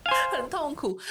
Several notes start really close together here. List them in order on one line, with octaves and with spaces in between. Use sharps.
F5 G#5 C5